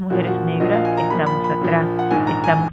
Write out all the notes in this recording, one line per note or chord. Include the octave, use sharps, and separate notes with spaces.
A#1 A#2 F3 F#4
F#4
A#1 A#2 F3 D#5
F5
G#5
A#5
A#1 A#2 F3 B5
B5
B5
A#1 A#2 F3
F#5
A#1 G#2 D#3 G#5
A#5
G#5